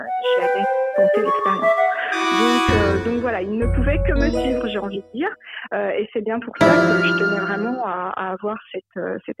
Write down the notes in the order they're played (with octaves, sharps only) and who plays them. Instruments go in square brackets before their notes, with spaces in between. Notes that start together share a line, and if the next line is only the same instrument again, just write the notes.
[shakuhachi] F#5
B4
G5
C5
D5
G#4
C#6
D6
E5
F#5
[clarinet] E4 [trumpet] F#4 [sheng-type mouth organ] D6 D#6
[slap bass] F2
[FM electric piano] G1 F2 C#5
A#3 E4
B4 D#5 F#5
[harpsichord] F3 G3 [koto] E4 [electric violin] F6